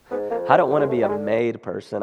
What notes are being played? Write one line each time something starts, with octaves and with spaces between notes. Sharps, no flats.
G#2 B3
F2 A#3
F2 C4
D#2
G#3
D#2 A3
G3
D3 G#3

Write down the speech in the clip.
I don't want to be a made person.